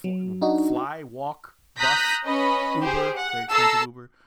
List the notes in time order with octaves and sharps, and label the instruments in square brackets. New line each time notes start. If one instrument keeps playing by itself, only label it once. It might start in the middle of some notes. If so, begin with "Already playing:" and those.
[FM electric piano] F#3
D4 D#4 F#4
[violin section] A#5 D#6 F#6 G6 A#6 B6
C#4 B4 D#5 B5
G4 G#4 C5
F#5
A4 A5 A#5 E6 C7